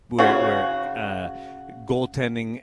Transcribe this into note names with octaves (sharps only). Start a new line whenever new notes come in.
C#3 F#4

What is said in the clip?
where where uh, goaltending